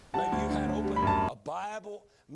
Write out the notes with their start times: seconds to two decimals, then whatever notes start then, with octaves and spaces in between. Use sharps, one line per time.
0.14 G3 F#5 A5
0.32 D2
0.50 D3
0.67 D2
0.84 G3
0.96 B5
1.02 F#2 A5